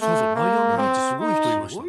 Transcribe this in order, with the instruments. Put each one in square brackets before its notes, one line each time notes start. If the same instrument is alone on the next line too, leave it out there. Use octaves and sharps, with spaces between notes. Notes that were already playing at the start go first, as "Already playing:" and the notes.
Already playing: [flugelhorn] A3
A#3
C4
D#4